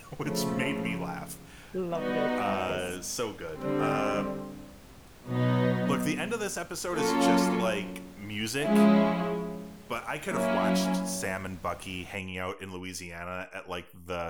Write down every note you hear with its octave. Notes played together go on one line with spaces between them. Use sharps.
C#3 F3 A3
G3 B3 D#4 F#4
D3 G3 C4
B2 F#3 B3 D#4
F#3 A#3 C#4 F4 A4
F3 G#3 C#4 E4
F#3 A#3 C#4 E4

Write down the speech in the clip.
which made me laugh. loved it Uh, Yes. So good. Uh, Look, the end of this episode is just like music, but I could have watched Sam and Bucky hanging out in Louisiana at like the